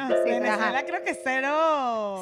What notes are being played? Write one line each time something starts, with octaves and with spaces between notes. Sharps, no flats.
F4 A4 C5 C#5 D#5 E5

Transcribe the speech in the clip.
no. Sí, Venezuela ajá. creo que cero.